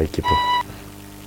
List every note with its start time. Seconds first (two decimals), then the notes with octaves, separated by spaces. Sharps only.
0.24 B5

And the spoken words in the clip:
echipă.